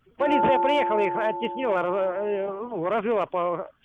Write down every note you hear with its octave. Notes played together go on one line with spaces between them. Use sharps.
F4 C#5 A5 F6